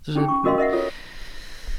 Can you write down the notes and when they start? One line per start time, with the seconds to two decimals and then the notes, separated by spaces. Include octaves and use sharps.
0.15 C#4 D#4 G4 G#4 G5
0.28 C#6
0.44 C#4 F#4 A#4 D#5 F5 C6
0.58 A#4 D#5 E5 F#5
0.72 F4 A4 C#5